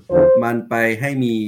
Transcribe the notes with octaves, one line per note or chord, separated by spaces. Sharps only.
E2 D3 F3 C5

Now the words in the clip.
มันไปให้มี